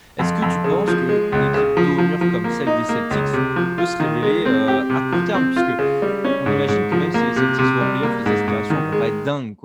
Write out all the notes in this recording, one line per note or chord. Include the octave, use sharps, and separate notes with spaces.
F2
F2
C#3
F3
G#3
C#2
C#3
F3
F3
F3
A#3
D#4
A#3
C#2
C3
F3
F4
D#3
G#3
C4
G4
C3
F3
C4
F4
C#3
G3
C#4
G#2
G#2
F3
A#3
C3
C3
G3
A#3
G#2
G#2
D#3
G#3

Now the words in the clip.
Est-ce que tu penses qu'une équipe dos au mur comme celle des Celtics peut se révéler à court terme, puisque on imagine que même si les Celtics vont en playoff, les aspirations vont pas être dingues.